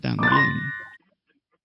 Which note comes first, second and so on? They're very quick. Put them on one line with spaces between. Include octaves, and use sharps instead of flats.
D6 A6 F#6 C6 A#6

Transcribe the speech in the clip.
también.